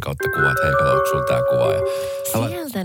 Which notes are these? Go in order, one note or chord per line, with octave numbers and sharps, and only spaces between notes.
G4 G6
E6
G4 F#6
C#5 E6
E6
C#5 D6
G4 C#6
G4
C#5
C#5
G4
G4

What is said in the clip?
kautta kuvaa, että hei, kato, onko sulla tämä kuva. Ja hän la- Sieltä